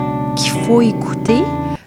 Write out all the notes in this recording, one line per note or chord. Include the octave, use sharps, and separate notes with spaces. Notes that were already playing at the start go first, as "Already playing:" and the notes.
Already playing: C#2 B2 F#3 D4
C#2 C3 D#3 F#3
E2 C#3 E3 D4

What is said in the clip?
qu'il faut écouter.